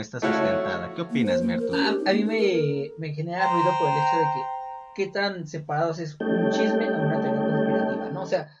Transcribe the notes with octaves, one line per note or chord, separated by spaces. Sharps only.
A3 E4 F#4 C#5 F5
A#3
C5
A#3
A#4
C#4
G4
D#4
A#3
A4
A#4
C5 G5 A#5
G3 A3 C#4 D#4 A4 G5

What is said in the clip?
está sustentada. ¿Qué opinas, Mertu? A, a mí me, me genera ruido por el hecho de que qué tan separados es un chisme a una teoría conspirativa, ¿no? O sea,